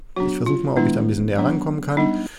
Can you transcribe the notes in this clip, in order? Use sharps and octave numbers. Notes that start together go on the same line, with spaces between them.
F#3 B3 D4 F#4
F4
D#3 G#3 B3 D4 E4
F#3 B3 D4
G3 B3 D4 D#4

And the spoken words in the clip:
ich versuche mal, ob ich da ein bisschen näher rankommen kann.